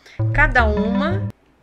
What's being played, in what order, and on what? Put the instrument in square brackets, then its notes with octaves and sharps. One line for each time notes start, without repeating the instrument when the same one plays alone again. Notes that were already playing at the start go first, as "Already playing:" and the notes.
[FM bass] A2
D#1
D2
G3
G3
G#2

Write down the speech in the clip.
Cada uma